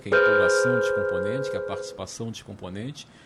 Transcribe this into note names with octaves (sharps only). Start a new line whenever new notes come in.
G#4 B4 C5 F6 G6